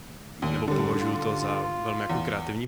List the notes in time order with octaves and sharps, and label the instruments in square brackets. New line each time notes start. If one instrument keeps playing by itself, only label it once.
[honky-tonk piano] D#2 [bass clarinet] A#2
[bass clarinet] F#2 [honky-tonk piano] D3 G3
[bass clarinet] F4
[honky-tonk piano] E2